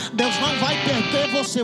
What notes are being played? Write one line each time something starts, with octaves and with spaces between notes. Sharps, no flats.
D4 G#5
D#2 C4
C#3 G3
B1 G4
G4